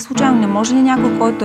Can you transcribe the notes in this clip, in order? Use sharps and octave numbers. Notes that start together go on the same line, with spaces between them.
A2 E3 A3 D4
A2 E3 A3 D4